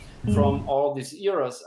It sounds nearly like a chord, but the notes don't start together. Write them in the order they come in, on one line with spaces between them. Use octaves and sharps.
A#2 G#3 F#2 G3